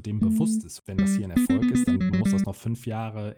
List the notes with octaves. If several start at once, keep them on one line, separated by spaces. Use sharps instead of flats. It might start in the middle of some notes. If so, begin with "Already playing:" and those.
A3
G3
B3
C4
B3
B3
B3
F#3
F#3
G3